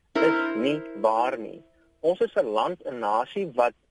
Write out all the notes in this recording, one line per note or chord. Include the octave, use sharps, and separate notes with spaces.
E4 A#4 C5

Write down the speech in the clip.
is nie waar nie. Ons is 'n land, 'n nasie wat